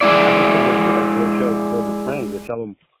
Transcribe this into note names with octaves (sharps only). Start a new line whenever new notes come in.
G#3 E4 D5